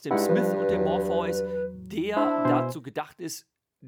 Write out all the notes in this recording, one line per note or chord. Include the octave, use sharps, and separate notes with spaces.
G2 G#3 D#4 E4 F#5
F3 G3 B4
E2 F#3
D4 E4 C5
B2 C5 G#5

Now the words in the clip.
dem Smith und dem Morpheus, der dazu gedacht ist,